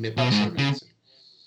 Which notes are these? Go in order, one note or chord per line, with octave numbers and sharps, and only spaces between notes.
B2
G#2
C#3